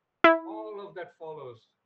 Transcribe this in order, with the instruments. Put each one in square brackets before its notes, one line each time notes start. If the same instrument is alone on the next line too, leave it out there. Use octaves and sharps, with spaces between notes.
[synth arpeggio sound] E4